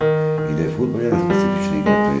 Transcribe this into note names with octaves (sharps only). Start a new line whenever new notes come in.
D#3
D#3
F3
G3
G#3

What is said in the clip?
I da je futbol jedna specifična igra, to je